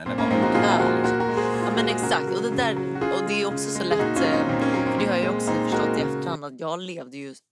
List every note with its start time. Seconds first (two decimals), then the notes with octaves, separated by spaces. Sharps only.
0.06 A#2 C4
0.18 A#3 C#4
0.30 F3 G#3 C4 D#4
0.42 D#4 F#4
0.54 A#2 F4 G#4
0.79 F3 G#3 F#4 A#4
1.04 A#2 F#4 A#4
1.20 F#4 A#4
1.28 G#3
1.37 G#4 C5
1.53 A#2
1.62 F4
1.76 G#3 F#4
1.89 G#4
2.03 C#3 F#4 A#4
2.28 F#3
2.52 C#3
2.76 F#3
2.95 F#4
3.01 C#3 F4 G#4
3.26 G#3
3.51 C#3
3.75 G#3
3.91 G#4
3.99 A#2 D#4 F#4
4.16 C#4 F4
4.24 F#3
4.33 C4 D#4
4.49 A#2 C4
4.61 A#3 C#4
4.74 F#3 A#3
4.86 C4
4.98 A#2
5.23 G#3
5.47 A#2 C4 D#4
5.72 G#3 F#4 A#4
5.97 C#3